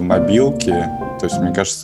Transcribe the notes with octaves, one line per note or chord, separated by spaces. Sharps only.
D2 C3 A#3 D5
G5
C5
G2 F3 C4 F5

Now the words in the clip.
мобилке. То есть, мне кажется,